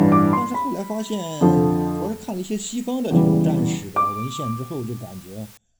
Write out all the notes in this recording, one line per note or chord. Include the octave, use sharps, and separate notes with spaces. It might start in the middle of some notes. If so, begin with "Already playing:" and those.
Already playing: A1 G2 E3 G3
D6
C6
B5
F2 D3 F3
E2 C#3 E3 G3
D6